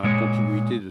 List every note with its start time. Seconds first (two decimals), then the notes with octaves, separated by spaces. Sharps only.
0.03 A#2 G#3 C#5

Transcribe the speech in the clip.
la continuité de